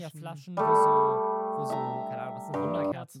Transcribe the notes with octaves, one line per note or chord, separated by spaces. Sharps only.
G3 A3
E5 A#5
G2